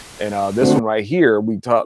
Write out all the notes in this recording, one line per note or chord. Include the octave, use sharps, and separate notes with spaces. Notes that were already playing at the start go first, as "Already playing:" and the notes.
D3 A3 C4 F#4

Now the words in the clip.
And uh, this one right here, we talk.